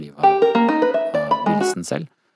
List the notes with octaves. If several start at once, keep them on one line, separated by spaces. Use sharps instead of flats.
G4
A#4
A#3
D#4
B4
E5
D5
B5
G#3
F#4